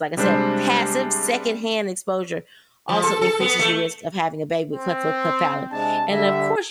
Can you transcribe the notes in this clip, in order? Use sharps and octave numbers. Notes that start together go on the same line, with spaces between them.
C3 G3 G#3 D4 C5
F3
A4
A4
B3
A3
C4
C3 G#3 D4 A5
D3 G3 E5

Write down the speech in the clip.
like I said, passive secondhand exposure also increases your risk of having a baby with cleft lip, cleft palate. And of course,